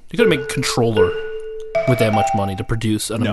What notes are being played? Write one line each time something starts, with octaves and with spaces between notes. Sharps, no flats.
A4
A4
E5
E5
E5
G5